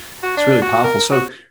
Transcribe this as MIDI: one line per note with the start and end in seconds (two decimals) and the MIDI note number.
0.23 0.36 66
0.37 0.60 62
0.62 0.79 66
0.84 1.05 70
1.12 1.23 66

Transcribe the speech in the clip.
it's really powerful. So,